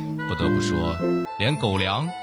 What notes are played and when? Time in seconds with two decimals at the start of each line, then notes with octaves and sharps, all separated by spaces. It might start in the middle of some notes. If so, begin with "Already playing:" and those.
Already playing: D#3 A3 D#4
0.40 A2 G3 D4 F4
1.00 F3 C4 F4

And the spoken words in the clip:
不得不说，连狗粮